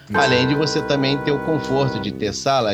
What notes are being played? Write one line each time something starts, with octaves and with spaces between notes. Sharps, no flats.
C2 D#3 A4 B4 C6 G6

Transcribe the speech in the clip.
Além de você também ter o conforto de ter sala,